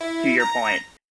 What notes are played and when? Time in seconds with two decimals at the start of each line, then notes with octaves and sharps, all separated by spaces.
0.01 E4
0.40 A#5 A#6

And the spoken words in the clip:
to your point,